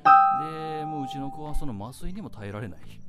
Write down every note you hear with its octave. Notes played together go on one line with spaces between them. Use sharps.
G5 D#6 E6